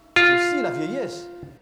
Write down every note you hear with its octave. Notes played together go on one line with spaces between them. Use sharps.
F4